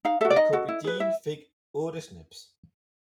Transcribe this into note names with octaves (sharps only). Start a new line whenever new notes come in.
D#4 F5
F#4 A4 E5
D5
D#4 D#5
F#4 A4
E4
G#4 B4
E4 E5